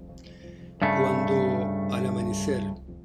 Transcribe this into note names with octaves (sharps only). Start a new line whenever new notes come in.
G2 C#3 A3